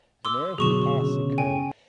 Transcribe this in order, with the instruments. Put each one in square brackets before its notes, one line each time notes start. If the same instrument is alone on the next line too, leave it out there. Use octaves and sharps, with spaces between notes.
[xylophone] C6 D6 E6
[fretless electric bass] F#1 B2 D3 [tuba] F#3 [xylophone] G#4 C#6 E7
[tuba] C#3
[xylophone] G5 G#5